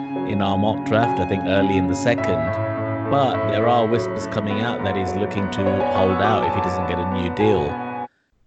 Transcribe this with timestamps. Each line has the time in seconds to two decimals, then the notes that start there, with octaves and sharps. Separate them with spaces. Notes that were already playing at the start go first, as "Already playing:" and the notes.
Already playing: C#3 G#5
0.16 F#3
0.44 C#3
0.74 C#3
1.03 F#3 G#5
1.32 C#3
1.61 C#3
1.90 C#3
2.18 A2 E5
2.47 A2
2.77 A2
3.05 A3
3.34 A2 E5
3.63 A3
3.92 F#3
4.21 A3
4.51 B3
4.79 G#2
5.08 F#3
5.37 B3
5.59 D5
5.66 B3 C#5
5.80 G#5
5.95 B3 C#6
6.09 E6
6.24 F#3 D6
6.43 A5
6.53 G#2
6.62 A5
6.82 B3
7.11 B3
7.39 B2 G#5
7.69 B3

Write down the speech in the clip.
in our mock draft, I think early in the second. But there are whispers coming out that he's looking to hold out if he doesn't get a new deal.